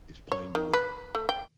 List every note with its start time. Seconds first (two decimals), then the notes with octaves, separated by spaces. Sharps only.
0.32 C#5
0.55 D#3
0.73 B4
1.15 A3
1.29 G5